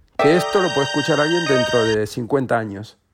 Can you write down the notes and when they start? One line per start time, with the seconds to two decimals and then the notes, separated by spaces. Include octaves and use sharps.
0.19 A4 D5 E5 G5 A#5 D6 D#6 G6
1.46 D#5 C#7